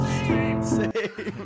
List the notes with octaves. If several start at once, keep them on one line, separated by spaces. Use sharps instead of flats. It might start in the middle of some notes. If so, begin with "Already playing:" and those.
Already playing: F1 C#3
A2
A2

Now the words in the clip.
Same! Same.